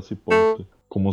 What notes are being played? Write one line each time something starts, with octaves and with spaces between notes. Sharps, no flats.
A3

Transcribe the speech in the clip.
se porta, como